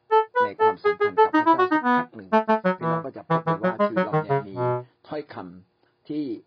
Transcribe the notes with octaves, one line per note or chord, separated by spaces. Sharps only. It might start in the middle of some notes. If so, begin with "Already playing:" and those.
A4
B4
A4
G#4
G#4
A4
D#4
E4
F#4
D#4
B3
A3
A3
F#3
E3
E3
E3
F#3
G#3
F#3
D#3
C#3
B2